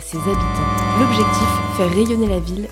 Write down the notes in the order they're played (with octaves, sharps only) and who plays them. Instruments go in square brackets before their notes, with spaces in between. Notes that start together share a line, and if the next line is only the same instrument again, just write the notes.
[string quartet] G#2 F#3 D4 C6 D6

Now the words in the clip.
ses habitants. L'objectif, faire rayonner la ville